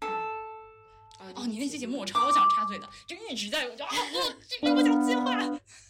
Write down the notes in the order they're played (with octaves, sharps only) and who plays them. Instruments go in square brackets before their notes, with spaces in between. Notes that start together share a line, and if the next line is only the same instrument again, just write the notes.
[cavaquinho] A4
D6
[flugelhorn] B3 [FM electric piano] D4 F5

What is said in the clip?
嗯。哦，你那期节目我超想插嘴的，就一直在我就啊，我这个我想接话。